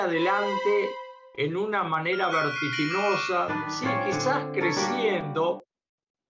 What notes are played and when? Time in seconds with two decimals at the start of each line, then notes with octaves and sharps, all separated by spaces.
0.13 C5 B5
2.13 F6
2.30 C#6 F#6 B6 D7
2.54 F6 C7 D#7
2.73 A#6 D7 D#7 F#7
2.89 C#6 D6 F6 E7
3.05 C#6 D6 F6 D7
3.48 D#3 D4 B4
3.83 C4 C#4 F4 C#5
4.12 D3
4.61 A4 A#4 C#5
4.76 G3 A#3 D4 F#4